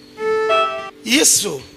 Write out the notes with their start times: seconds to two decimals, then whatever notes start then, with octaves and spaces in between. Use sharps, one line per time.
0.19 A4
0.50 G4 E5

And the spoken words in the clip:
Isso